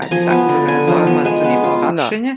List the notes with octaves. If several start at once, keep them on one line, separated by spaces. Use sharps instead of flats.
A#5
F3 G#5
B3
D3
D3 G#5
F3
B3
G#3 G#5
B3
F4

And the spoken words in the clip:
ajde tako da ga nazovemo, da to nije bilo hapšenje.